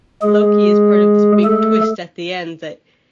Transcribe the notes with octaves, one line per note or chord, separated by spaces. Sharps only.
G#3 G#4
A3 A4